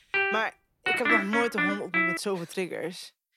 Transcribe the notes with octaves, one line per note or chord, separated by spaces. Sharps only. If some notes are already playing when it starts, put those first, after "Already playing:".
G4
F#4
D4
E4
C#4
D4
E4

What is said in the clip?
Maar ik heb nog nooit een hond ontmoet met zoveel triggers.